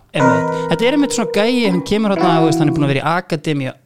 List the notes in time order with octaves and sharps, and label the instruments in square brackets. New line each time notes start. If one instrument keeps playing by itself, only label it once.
[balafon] E3 C4 D#5 [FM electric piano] A#4 B4
[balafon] C#4
[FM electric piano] E3 E4 F#4 [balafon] E5 F5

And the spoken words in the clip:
einmitt. Þetta er einmitt svona gæi, hann kemur hérna, hann er búin að vera í Akademi